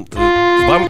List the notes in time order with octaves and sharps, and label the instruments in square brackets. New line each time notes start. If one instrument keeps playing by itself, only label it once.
[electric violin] F4